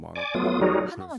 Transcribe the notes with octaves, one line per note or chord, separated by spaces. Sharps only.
D5 G#5 D6
F#3 A3 B3 F4 D#6
F#3 G3 D#4 F#4 G#4 A#4